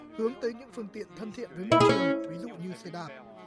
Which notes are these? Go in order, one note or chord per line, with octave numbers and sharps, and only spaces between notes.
E4
G#4
C#4